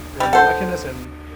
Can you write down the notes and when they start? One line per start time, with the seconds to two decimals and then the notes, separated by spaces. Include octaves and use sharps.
0.20 G3
0.33 A4 C5 F#5